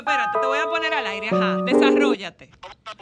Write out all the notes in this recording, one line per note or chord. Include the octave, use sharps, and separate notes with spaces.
G#5 D#6 G6
A4 E5 B5 D#6
F#3 D5 D#6
B3 D4 G4 G#4 A#4 C5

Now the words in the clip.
Espérate, te voy a poner al aire, ajá. Desarrollate.